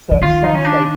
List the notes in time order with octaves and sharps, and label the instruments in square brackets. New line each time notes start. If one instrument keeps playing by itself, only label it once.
[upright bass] E3
[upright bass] D#3 [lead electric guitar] F4
[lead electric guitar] D#4
C#4
D4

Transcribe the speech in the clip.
So at some stage,